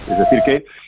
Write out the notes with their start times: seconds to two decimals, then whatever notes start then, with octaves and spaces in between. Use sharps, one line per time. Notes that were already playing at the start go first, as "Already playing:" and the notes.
0.09 F5
0.27 E5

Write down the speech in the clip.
Es decir, que